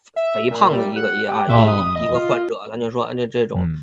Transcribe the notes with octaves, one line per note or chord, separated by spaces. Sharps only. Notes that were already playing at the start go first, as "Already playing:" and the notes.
E5
A#2
G3
F#5
G4
E5
D#6
D#5
F4